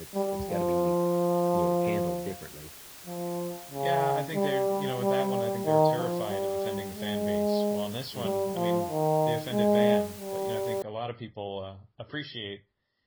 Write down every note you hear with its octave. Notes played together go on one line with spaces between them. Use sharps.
G3
F3
F3
C#3
G3
G3
G3
D#3
F3
G3
G#3
G3
F3
D#3
G#3
G3